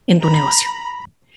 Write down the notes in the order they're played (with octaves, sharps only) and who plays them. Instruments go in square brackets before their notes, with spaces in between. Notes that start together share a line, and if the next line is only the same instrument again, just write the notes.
[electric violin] A#5 B5